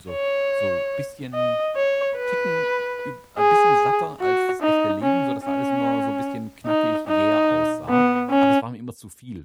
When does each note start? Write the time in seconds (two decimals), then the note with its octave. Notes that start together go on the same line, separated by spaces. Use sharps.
0.11 C#5
1.34 D#5
1.75 C#5
2.17 B4
3.38 G#4
4.21 F#4
4.62 D#4
5.03 C#4
5.43 C#4
6.67 D#4
7.07 D#4
7.89 B3
8.30 C#4